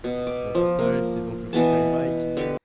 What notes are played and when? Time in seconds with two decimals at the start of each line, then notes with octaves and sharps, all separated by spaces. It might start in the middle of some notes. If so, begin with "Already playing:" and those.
0.04 B2
0.27 D6
0.55 F3
0.79 A#3
1.53 B2 E3 B3 A5
2.37 D3 G4 B4